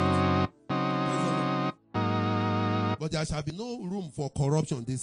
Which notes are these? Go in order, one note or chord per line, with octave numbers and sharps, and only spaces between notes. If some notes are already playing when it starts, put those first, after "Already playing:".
Already playing: F#2 C#3 F#3 C4 D#4
C#3 F#3 C4 D#4
G#2 F#3 A#3 D#4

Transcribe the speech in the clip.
it. Praise the Lord. But there shall be no room for corruption this